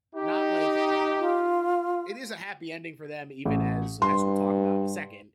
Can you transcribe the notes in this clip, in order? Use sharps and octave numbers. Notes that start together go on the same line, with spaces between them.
D#4 G4
F4
A1
G2 C6